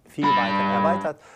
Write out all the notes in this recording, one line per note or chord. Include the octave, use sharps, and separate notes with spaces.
G2 B5